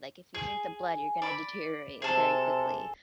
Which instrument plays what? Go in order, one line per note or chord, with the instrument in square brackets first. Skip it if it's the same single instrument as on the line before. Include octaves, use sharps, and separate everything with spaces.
[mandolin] G#4
D5 B5
[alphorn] C3 [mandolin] G#4 A4